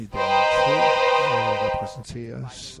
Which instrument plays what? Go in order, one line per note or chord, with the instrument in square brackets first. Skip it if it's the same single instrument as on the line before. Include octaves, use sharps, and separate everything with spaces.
[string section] B4 C5 D#5 G5 A#5 B5